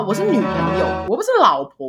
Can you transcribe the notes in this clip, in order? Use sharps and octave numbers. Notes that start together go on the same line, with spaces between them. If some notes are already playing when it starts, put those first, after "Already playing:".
Already playing: D#3
G3
A3
G3
F#3
E2
E3
F#3
E2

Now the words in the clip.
我是女朋友、欸，哎，我不是老婆。